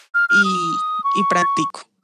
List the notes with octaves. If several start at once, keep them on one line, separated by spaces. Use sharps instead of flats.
F6
F6
D#6
C#6